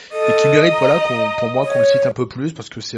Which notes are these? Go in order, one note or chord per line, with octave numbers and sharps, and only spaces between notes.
A4 D#5
A#5
C#5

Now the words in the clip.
et qui mérite, voilà, pour moi, qu'on le cite un peu plus, parce que c'est